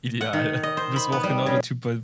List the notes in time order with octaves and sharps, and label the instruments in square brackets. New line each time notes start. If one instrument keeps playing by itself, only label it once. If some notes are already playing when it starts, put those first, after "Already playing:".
[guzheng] F#5
D#3
D#5
C5
B5
B3
G3
C#3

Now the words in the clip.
ideal. Du bist aber auch genau der Typ,